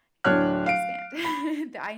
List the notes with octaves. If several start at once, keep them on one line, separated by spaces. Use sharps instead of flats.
D1 D4 C#5 F6 F#6
F5 D7
B5